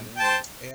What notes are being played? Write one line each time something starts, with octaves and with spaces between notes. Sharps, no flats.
C5 G5 A5